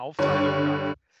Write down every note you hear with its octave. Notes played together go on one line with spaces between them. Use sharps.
G2 D3 C#5